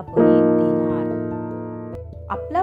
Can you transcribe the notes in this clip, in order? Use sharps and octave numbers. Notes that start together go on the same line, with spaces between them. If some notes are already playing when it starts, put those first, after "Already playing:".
F3 A#3 D#4